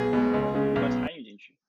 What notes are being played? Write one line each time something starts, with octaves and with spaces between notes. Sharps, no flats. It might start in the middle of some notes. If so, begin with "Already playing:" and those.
Already playing: B1 G#4
B2 G#3
C#2
C#3 G#3
B1